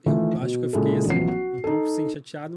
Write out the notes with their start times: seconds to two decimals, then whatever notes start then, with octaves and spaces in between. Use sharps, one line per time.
0.06 D#3 E3 A3 F4
0.42 B2
0.73 A#2 C#3 G#3 E4 A4
1.06 A1 F3 F#3 B3 C7
1.28 F#4
1.64 D#4 A4